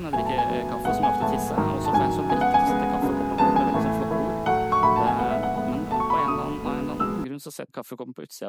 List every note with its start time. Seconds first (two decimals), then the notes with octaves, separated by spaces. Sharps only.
0.13 A2 F#3 B3 G#5
0.25 A5
0.38 G#5
0.50 A2 F#3 B3
0.85 A2 G#3 B3 F#5
1.03 G#5
1.21 A2 G#3 B3 A5
1.57 G#2 D#3 F#3
1.85 A5
1.93 G#2 D#3 F#3 G#5
2.30 C#3 G#3 B3 G#5
2.41 F#5
2.54 G#5
2.65 C#3 G#3 B3
3.02 F#2 C#3 G#3 B3
3.38 F#2 C#3 G#3 B3 A5
3.56 G#5
3.74 A2 E3 A3
4.11 A2 E3 A3
4.46 A2 F#3 A3 F#5
4.72 C#6
4.83 A2 F#3 A3 B5
4.96 A5
5.07 G#5
5.19 A2 G#3 B3 F#5
5.31 E5
5.43 F#5
5.55 A2 G#3 B3
5.91 B2 A3 A5
6.00 C#6
6.10 B5
6.18 C#6
6.27 B2 A3 D#6
6.63 B2 G#3 B3
7.00 B2 G#3 B3 E6